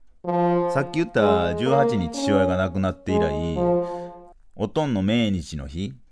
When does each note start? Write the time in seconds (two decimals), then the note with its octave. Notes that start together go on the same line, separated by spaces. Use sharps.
0.24 F3
1.19 G#3
1.66 A#3
2.14 C#4
3.09 G#3
3.56 F3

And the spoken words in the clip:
さっき言った18に父親が亡くなって以来、おとんの命日の日、